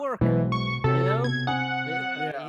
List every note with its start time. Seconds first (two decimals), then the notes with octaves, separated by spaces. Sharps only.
0.21 B1 B2 E3 G#3 C5
0.52 C#6
0.84 C3 F#4 G4 A4 C#5
1.24 B2 G#6
1.47 C4 F#5 G#5 D#6